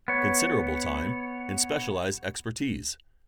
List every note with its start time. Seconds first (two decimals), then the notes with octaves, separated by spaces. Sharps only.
0.08 B3 C#5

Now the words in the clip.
considerable time, and specialized expertise.